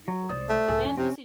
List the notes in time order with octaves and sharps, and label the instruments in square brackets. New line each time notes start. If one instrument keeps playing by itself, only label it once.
[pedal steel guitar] F#3
[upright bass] C2 G#3 [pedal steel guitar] C5 D5 D#6
[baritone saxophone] A3
[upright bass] C#2 A2 [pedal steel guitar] G#4 A4
[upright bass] F2 [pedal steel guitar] C#4
[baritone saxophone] C3 [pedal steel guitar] C4 C#4